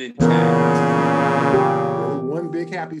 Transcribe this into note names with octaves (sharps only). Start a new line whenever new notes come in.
A#2 C#3 E3 B3 A#4
G4